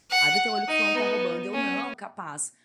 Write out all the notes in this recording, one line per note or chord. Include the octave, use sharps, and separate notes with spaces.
F#5
D#4
B3
C#4